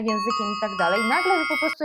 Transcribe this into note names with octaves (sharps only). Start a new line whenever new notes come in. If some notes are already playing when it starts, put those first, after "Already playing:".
C#6
D#6
F6
C7
C#7
F6
C#7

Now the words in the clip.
językiem i tak dalej. Nagle po prostu